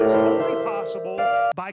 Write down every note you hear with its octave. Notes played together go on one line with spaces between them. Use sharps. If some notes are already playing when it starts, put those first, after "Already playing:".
Already playing: A2 G4 A#4 D5
C5 E5
C5 E5
D5 F5